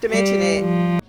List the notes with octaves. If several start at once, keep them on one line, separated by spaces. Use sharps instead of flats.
G3
F3